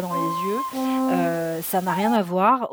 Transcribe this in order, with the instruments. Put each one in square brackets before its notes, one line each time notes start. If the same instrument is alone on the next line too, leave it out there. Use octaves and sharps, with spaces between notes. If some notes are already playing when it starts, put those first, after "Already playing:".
[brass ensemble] C#4 [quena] C6
[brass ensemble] C4
[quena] A#5
G#5